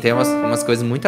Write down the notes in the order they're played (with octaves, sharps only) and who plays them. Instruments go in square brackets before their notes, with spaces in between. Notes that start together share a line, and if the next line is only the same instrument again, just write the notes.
[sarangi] D4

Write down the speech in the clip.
tem umas, umas coisas muito